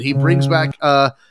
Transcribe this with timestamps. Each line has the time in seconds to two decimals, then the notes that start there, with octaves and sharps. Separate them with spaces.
0.11 C#3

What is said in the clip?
He brings back uh